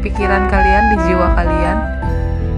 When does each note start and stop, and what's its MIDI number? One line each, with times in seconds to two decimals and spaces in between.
0.21 0.50 66
0.57 0.96 80
0.97 1.33 64
1.46 1.82 63